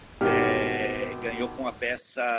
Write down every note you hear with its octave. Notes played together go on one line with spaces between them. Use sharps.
G#1 B2 G4 F6